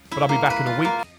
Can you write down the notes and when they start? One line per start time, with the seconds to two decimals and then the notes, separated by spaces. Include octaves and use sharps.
0.11 E4
0.29 A#3
0.50 B4
0.66 F4
0.85 A#3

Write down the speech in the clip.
but I'll be back in a week.